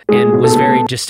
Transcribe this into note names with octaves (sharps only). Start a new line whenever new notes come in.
G#3 G#4
B2
A4
B3